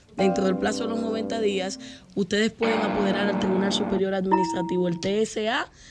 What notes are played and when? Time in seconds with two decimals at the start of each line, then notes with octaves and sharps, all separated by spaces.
0.19 G2 C4 D5 F5 G5
2.64 G2 A#2
4.32 E4 A#5